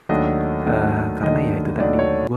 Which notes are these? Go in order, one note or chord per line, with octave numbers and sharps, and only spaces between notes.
D#2 D#3 F#3 A3 D4 D#5
D#2 D#3 F#3 A3 D4
D#2 D#3 F#3 A3 D4 D#5
D#2 D#3 F#3 A3 D4 D5
C#5